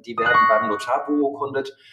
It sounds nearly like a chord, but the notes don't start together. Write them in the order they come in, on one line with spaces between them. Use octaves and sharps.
D#6 C7 F#6 A#6 C#6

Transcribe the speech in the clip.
Die werden beim Notar beurkundet.